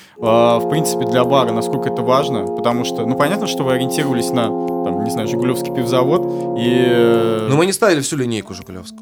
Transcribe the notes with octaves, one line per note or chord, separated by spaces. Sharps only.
F3 A#3 F4 G#4
F3 C4 F4 G#4
C#3 F3 A#3 F4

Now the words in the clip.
А, в принципе, для бара насколько это важно, потому что, ну понятно, что вы ориентировались на, там, не знаю, Жигулевский пивзавод и... Э, Но мы не ставили всю линейку Жигулевскую.